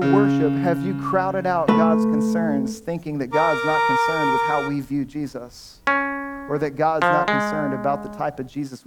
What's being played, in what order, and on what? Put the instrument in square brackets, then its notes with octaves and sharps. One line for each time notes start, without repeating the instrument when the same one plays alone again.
[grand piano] C#3
[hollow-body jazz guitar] A3 B4
[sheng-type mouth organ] A#4 A#5 D6
[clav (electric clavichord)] C#4
F3
G#3